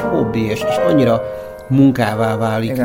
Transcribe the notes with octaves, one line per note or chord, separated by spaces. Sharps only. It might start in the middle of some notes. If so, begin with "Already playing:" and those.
Already playing: D2 D3 G3 A#3 A#4 D5
D#5
F#5
C5 D#5
A#4